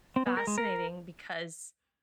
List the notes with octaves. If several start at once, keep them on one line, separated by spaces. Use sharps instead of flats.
C4
B3
A#4
G#3
A#4